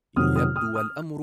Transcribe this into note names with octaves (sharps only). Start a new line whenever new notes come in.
F1 F2 C3 D#3 F#3 D#6 F6
D#6 F6
D#6 F6
D#6 F6